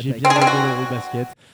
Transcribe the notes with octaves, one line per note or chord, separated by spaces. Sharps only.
C4
G#4
D4
C4
F#4